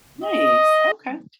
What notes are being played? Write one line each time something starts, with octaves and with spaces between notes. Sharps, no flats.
D#5